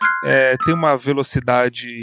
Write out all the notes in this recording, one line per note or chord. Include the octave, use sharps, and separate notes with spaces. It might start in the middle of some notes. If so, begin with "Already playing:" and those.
C6 F6 F#6 G#6 C7
G#6 A6
D#6 E6